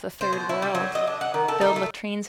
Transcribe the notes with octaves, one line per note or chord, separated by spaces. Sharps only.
C5
B2
E4
G3
F#3
D#5
D4
F#5
D#3
A4
D#4
A3